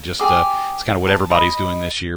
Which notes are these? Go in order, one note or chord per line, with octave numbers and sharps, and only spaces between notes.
G4 G#4 D6
A5
D#5 B5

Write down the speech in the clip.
Just uh, it's kind of what everybody's doing this year.